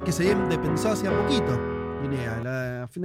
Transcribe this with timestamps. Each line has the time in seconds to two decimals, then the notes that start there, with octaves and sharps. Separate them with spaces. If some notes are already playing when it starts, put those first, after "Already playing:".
Already playing: E2 C#3 F#3 C#5
0.25 C#2 B2 F#3 B3 B4
0.39 B4
0.67 G#2 F#3 B3
1.08 E2 B2 G#3 B3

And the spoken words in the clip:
Que se había independizado hacía poquito, Guinea, la-